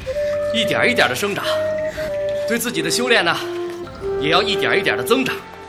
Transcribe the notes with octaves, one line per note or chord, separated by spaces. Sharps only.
C5
D5
D#5
D#5
D5
G4
F4
G4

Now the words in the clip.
一点一点的生长；对自己的修炼呢，也要一点一点的增长。